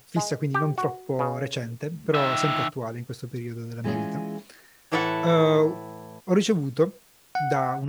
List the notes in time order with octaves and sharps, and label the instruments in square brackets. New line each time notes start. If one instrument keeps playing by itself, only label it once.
[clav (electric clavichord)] G#3
G4
F#4
C#3
[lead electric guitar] D#3 E5
[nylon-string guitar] E3 G#3 C#4 F4 G#4
[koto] A2 E3 E4 A4 E5 F#5
[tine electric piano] F#5